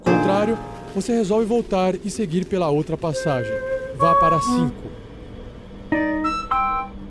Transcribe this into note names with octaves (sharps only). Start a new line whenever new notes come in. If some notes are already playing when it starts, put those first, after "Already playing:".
A#2 D3 D#3 G#4 C5 D5
C5
C#5 C#6
B3
D#4 D5
E6
G5 C6 E6